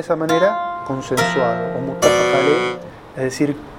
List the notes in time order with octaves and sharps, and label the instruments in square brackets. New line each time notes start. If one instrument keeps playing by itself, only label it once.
[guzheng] F4
F3 A#4 E5
[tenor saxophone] B2 [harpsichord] D5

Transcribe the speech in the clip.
esa manera consensuado o muttafaq es decir,